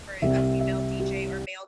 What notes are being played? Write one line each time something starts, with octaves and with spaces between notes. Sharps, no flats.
C2 C3 G3 E5
E5
G4